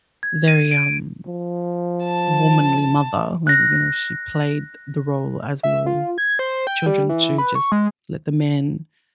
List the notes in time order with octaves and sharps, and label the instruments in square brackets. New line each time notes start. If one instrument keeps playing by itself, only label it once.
[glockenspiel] G#6
D#7
D7
[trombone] F3
[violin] A5
[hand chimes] F#6 A#6
[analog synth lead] E5
F4
G#6
C5
G5
G3
E3
B4
C#6
G#3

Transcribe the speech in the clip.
very um womanly mother. Like, you know, she played the role as we were children to just let the men